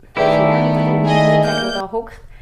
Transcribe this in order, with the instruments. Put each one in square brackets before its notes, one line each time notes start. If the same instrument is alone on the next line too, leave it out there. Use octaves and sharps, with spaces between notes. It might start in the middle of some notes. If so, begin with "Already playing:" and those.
[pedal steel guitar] D#3 A3 E4 [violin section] G4 G#4 [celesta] B4 D5 E5
[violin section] B3
G#4 D#5
[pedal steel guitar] A#3 [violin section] G6